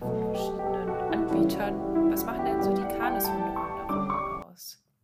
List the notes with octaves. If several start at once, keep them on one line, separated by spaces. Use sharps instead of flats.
B2 F#3 A3
G4
G4
A4
F#4
E4
C#3 E3 G3 C#4 E4
F#4
G4
E4
F#4
G4
A2 G3 B3 G4
F#5
G5
A5
C#6
D3 G3 C#4 D6
C#6